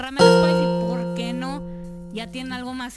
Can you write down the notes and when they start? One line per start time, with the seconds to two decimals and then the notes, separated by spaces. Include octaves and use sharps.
0.19 F3 A#4